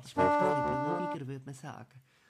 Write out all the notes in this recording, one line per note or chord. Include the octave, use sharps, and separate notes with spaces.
F#2 D4
D3 F#3
D2
D3 F3